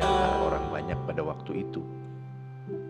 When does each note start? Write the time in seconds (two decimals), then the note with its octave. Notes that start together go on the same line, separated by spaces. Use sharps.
0.01 D2 G3 F#4 C#5